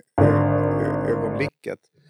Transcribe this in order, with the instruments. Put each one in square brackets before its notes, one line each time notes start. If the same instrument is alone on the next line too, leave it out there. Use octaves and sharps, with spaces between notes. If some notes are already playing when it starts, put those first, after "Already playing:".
[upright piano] G#1 D3